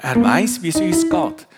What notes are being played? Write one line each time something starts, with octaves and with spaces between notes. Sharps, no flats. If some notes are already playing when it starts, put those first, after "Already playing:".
A#3
B3
D#4
E4
D#4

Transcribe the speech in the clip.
Er weiß, wie es uns geht.